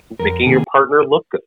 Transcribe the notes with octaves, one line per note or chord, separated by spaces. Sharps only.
F2 A#4
C3 D#3 A#3 G#4